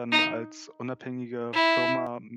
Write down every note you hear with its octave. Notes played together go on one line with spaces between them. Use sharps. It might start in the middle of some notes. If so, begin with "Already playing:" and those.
D#4
E4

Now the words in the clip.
dann als unabhängige Firma